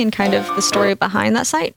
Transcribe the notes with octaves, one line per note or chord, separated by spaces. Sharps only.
F3 C4 D4 F5 F#5
D6
A2 A3 F#4 B4 D#5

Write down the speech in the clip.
and kind of the story behind that site?